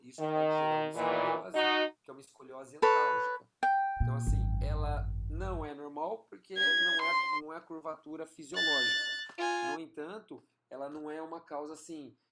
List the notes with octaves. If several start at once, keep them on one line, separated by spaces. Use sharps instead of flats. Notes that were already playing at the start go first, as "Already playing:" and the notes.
D#3
A#2 D#3 E3
D#4 F#4
A4 B4 C#5
G5
A#2
G#1 F#2
G#6
C6
F#6 A6
F4 G#5